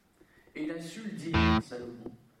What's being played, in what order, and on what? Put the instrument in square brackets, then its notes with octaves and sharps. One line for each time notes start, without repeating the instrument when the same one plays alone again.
[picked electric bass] E2 [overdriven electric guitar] A2